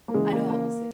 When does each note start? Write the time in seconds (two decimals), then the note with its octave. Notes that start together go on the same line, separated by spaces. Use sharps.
0.08 A#3
0.14 C#3 E3 G#3
0.32 A#3
0.50 A#3